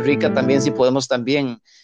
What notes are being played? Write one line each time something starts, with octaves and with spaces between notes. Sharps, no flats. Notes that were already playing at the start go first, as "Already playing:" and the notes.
Already playing: A4
A2
G3
E4
A4